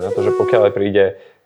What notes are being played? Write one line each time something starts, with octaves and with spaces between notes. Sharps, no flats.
A#4
B4
F#4